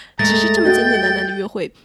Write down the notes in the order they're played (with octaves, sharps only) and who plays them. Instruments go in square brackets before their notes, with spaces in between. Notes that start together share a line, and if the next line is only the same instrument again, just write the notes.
[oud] E2 G#3 A3 [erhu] A#5 [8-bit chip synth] A6
[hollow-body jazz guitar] F#4 D#5 [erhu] G5